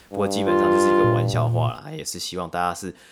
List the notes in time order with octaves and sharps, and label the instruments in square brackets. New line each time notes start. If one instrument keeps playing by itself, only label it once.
[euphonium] G2
[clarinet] F4
[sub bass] A#2
A#2